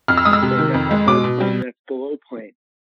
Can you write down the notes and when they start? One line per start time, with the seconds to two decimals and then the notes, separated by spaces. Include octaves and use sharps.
0.08 F2 F6
0.17 E6
0.25 G#3 D#6
0.33 E6
0.42 C3
0.58 D#3
0.74 F2
0.91 G#3
1.07 B2 D6
1.24 B2
1.40 G3